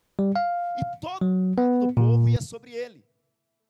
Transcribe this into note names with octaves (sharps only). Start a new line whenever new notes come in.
G3
F5
F#3
B3
A#2